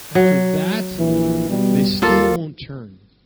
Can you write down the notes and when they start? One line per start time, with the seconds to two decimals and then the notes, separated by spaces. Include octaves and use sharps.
0.15 F#3
0.97 A#1 E3
1.48 B2 G3
2.02 D#2 A#3 F4 A4